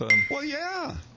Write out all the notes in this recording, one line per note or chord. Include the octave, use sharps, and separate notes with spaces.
C7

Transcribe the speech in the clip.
Um, Well, yeah.